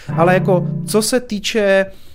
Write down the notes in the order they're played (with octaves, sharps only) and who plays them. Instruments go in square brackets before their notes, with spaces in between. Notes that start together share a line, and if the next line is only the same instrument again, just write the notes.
[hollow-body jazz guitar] D3 F3 G#3 D4 A5 B5